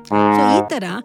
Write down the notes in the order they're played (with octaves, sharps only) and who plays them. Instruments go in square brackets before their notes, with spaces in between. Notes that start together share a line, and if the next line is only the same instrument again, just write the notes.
[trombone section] G#2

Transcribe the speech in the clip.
ಸೊ ಈ ಥರ